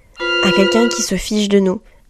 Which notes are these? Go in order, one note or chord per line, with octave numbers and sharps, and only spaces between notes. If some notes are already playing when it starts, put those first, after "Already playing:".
F4 B4 C5 B5 F6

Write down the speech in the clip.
à quelqu'un qui se fiche de nous,